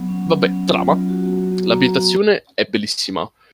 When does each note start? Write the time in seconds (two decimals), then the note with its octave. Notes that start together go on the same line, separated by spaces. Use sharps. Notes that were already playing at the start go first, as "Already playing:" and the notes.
Already playing: F#3 B3
0.09 C#4
0.23 C#4
0.37 C#4
0.52 C#4
0.67 F4
0.81 F#3
0.95 F#3
1.09 F#4
1.24 B3
1.38 F#4
1.53 B3
1.67 B3 A#5
1.81 F#4
1.97 F#4